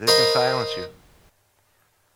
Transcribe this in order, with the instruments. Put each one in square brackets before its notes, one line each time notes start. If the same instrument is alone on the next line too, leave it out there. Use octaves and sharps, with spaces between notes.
[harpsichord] A#4 C5 D#5 F5 B5 C6